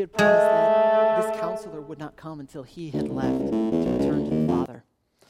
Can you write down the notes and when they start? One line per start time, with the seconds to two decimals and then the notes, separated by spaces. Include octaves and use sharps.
0.19 G#3 A3
2.93 D2
3.09 C2
3.22 C2
3.39 C#2
3.51 A2
3.72 E2
3.86 B1
3.99 C#2
4.11 D2
4.31 D#2
4.48 F2